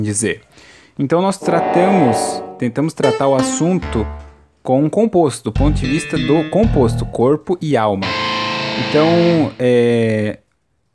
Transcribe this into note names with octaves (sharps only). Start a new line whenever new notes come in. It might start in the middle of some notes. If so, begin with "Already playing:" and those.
F#2 A#2 D3 D#3 F#3 G3
A4
C4
D2
F#1
D3
D#3
D#1
A2 C5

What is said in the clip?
dizer. Então nós tratamos, tentamos tratar o assunto com um composto, do ponto de vista do composto, corpo e alma. Então, é,